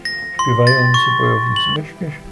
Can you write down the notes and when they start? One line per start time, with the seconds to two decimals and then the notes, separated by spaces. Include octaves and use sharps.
0.05 A#6
0.39 C6
0.67 A6
0.94 C#6
1.56 F#7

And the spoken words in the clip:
Śpiewający bojownicy. My, śpiew,